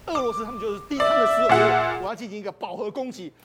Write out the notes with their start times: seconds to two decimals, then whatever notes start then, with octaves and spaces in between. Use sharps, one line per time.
0.15 D6
1.00 D5 E5
1.49 A#2 G#4 F#5